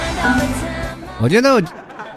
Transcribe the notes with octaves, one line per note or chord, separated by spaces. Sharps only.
B3 C4